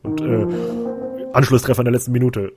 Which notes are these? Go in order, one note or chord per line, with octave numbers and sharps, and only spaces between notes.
D#3
F3
A#3
A#3
C4
C4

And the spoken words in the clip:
Und äh, Anschlusstreffer in der letzten Minute.